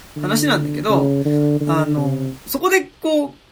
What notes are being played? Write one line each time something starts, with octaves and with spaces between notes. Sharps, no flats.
D3
C#3
D3
D3
C3